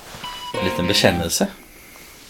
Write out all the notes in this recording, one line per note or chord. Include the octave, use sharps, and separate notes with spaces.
B5
A#3 F#4 A#4 C5
G#2
G5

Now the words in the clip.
liten bekännelse.